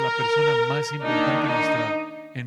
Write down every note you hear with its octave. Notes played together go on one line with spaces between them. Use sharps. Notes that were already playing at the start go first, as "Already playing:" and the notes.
Already playing: A#4
D#3 A#3 D4 D#4
D#4